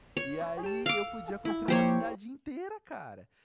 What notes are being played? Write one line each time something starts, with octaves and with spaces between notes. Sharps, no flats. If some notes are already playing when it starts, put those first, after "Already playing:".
C#5
G4 A5
A4 F5 D6
E4
F3 A#3 G4 C5 C#5